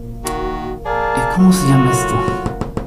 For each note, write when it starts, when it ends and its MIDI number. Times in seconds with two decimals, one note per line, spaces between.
0.23 0.76 51
0.23 0.76 58
0.23 0.76 66
0.84 1.33 68
0.84 1.33 70
0.84 1.33 74
0.84 1.33 77
0.84 1.33 81
1.39 2.71 45
1.39 2.71 54
1.39 2.71 65
1.39 2.71 66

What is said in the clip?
Eh, ¿Cómo se llama esto?